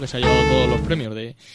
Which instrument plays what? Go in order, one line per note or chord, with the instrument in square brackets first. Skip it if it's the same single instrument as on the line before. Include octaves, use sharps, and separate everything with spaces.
[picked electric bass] C#2 [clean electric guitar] G#2 D#3 [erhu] A4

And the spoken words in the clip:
que se ha llevado todos los premios de,